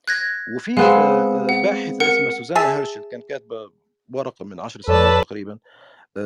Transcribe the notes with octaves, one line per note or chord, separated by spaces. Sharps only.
F#6 G#6 A#6
G#3 B3 C4 F5
F#5
A#4 F#5 C#7
G#4 E5 A5
F2 A4 B4 C#5 D5 A5